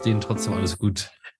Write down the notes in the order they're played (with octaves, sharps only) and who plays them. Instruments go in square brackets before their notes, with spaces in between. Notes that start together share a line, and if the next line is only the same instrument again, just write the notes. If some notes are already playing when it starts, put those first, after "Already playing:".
Already playing: [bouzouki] A2 F3 C4 G4
[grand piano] A3
A3